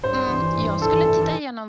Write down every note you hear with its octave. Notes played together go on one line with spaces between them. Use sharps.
G2 C5
E3
G2
E3 A4
E3
A4